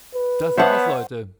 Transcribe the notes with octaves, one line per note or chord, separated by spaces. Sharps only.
B4
B3 C5 C#5 E5 F#5 A5